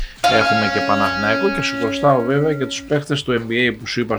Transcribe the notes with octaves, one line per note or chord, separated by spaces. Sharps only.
C#4 F5